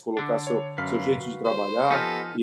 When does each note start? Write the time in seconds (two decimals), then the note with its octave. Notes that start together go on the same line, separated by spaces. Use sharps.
0.17 D3 D4
0.47 C#5
0.78 F#2 B4 F5 F6 B6
1.20 F#4
1.45 C5
1.90 F3 B3 D#4 G4 A4 D#5 G#5 F6